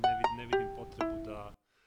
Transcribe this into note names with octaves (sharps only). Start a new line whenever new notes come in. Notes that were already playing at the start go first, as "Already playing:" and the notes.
F#5
A#5
G4
E4